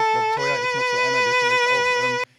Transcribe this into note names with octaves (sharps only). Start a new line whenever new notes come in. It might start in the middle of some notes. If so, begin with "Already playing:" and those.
Already playing: A4
B4